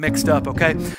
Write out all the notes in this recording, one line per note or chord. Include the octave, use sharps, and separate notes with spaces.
A2 C#4
G2 G3 C4 C#4
D1
F1 D2 A#2
F3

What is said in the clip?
mixed up, okay?